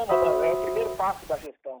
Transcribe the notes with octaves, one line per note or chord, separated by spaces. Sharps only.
F#4 C5 E5 B5 D#6